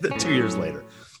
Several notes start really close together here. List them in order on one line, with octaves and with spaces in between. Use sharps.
C#4 A2 F3 F#3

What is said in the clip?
two years later.